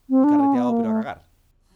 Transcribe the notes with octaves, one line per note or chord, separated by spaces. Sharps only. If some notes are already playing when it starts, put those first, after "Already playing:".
C4
D4
C#4
B3
A#3
A3